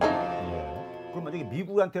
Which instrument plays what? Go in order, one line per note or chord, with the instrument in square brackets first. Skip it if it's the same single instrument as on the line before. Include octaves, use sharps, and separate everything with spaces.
[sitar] F2 B2 [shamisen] C#4 E4 A4 [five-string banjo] D#4 G#5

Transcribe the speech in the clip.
말이에요. 예. 그럼 만약에 미국한테